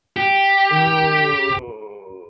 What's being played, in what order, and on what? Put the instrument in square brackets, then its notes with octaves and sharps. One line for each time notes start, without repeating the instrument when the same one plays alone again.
[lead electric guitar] G4